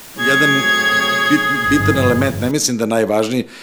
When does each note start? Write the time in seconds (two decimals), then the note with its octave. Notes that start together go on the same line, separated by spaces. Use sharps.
0.20 C3 F#3 A3 G#4 C#5 G#6
1.63 G1 F2 G#2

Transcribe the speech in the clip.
Jedan bit, bitan element, ne mislim da najvažniji,